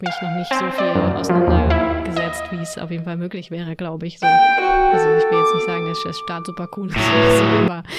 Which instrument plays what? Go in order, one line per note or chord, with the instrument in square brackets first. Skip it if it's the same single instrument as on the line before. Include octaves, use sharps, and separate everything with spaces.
[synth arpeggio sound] F5
C4
D5
F#2
F3
D#2
E4
D#5
[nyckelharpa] G5
F#4
A4
D6
[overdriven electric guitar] A2 F#3
[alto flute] B4
G#4